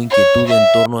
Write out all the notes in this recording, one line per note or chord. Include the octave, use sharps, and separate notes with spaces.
C#5
E5